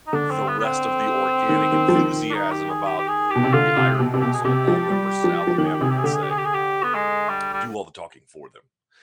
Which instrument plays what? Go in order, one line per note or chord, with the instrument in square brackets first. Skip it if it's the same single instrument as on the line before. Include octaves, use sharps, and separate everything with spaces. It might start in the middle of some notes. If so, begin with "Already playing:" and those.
[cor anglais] D#4
[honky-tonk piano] D3 [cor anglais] D4
[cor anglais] C4
B3
B3
C4
[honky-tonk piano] D#3
D#3
F3
D#3
[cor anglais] D4
D#4
G4
G#4
G4
G4
G#4
G4
[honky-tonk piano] B2
C3
[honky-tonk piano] D3 [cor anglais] F4
[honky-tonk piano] C3
B2
C3
[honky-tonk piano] B2 [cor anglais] G4
[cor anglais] G#4
[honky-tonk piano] C3 [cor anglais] G4
[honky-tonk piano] F3
G3
F3
F3
[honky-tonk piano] D#3 [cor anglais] G4
[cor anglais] G#4
G4
[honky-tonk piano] C3 [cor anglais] G#4
[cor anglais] G4
G#4
[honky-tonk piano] D3 [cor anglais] G4
[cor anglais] G#4
G4
G#4
G4
G#4
G4
B3
G#3
G3
G3